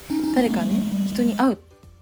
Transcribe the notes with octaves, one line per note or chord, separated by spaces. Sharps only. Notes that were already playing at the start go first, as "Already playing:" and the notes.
C#4 D#4
C#4 D#4
A3 B3
G#3 A#3
G3 A3
G3 A3
G#3
G3
G#3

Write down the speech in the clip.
誰かね人に会う